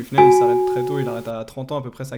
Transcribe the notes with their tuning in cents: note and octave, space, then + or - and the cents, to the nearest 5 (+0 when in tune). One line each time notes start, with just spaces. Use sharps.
F#4 +0 G#5 +0